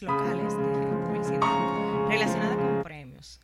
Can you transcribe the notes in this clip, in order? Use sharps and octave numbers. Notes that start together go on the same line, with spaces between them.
C#3 B5 D#6
F3
G#3
C#3
C#3
F3
G#3
C#3
C#3 A#5 C#6
F3
G#3
C#3
C#3
F3
G#3
C#3